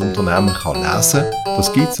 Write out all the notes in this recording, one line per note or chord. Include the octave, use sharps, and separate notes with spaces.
F#2
G#3
F#3
C#5
D6
F#3
E3
A2
G5
G3
G#3
B3